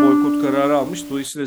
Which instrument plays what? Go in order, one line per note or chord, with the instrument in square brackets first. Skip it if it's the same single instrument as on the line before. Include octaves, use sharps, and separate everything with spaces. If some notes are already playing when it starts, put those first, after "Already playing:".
Already playing: [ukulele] D4